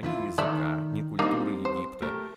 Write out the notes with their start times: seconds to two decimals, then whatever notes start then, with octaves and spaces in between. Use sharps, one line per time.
0.03 E2 E4 F4
0.38 D#3 A3 D#4 D5 E5
1.19 G3 A#3 C4 D4 D#4
1.65 C5
2.02 A3 G4 A#4